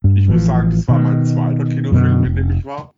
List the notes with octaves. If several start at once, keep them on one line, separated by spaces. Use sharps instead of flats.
G2
A1 E3 F3
B2 D#3
F#2 B2 D3
F1